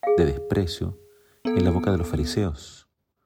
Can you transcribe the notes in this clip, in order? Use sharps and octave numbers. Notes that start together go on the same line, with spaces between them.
G#4 F5
B3 A4